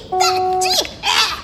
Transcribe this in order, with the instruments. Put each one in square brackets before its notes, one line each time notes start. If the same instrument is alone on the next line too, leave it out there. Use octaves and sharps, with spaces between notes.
[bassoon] F#4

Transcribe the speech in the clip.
蛋鸡。